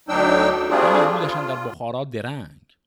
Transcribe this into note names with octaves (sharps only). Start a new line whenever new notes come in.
D2 F#3 D4 D#4 G5 E6
G3 A3 C4 D4 F4 G#4
F4